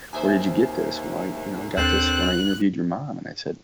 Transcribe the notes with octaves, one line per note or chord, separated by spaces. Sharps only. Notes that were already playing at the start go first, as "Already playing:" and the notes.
D#2 C5 E5 G#5
D#2 D3 C4 F#6 A6 C7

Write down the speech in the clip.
Where did you get this? Well, I you know I got this when I interviewed your mom, and I said,